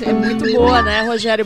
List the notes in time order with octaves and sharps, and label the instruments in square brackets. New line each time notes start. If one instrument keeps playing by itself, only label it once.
[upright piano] C3 A3 [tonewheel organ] F#5 C#6
[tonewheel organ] B3 A4
[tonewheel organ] D#2 [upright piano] F#3 C#4
[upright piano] D6 A6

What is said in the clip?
é muito boa, né, Rogério